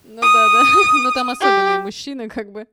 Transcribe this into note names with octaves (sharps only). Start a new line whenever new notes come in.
D#6
G4